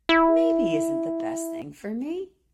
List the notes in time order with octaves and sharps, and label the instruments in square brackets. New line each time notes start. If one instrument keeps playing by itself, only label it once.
[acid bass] E4